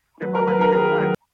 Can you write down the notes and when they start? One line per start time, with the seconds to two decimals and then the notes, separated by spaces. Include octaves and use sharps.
0.22 F#3 B4
0.35 A#4
0.48 F#3 B4
0.61 A#4
0.74 D#3 G#4
1.00 F#3